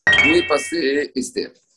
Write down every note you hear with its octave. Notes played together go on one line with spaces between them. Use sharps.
A#6
G7
C#7
E7